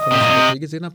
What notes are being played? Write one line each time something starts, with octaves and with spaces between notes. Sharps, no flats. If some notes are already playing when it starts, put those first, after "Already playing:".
Already playing: D#5
C3
A#2
C3